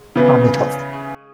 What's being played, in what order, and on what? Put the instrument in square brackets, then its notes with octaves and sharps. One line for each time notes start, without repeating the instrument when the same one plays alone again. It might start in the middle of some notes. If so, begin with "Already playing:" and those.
[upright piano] C#3 E3 B3